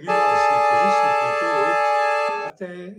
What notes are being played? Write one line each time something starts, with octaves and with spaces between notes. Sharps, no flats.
G#4 A4 D5 G#5 A5